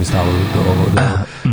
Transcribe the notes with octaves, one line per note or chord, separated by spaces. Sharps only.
B1 E3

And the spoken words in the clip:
je stalo do, ovo, do